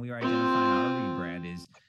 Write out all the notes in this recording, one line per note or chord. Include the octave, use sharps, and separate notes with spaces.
C4 F4